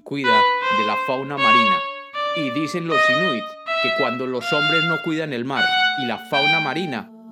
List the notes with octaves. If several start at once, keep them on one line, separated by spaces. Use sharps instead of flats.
B4
C5
C#5
D5
D#5
E5
F5
F#5
G5